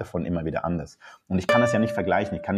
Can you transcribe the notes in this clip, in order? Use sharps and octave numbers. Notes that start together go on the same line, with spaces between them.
D5